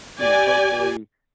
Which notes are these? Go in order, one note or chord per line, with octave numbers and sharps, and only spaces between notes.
G4 D5 G#5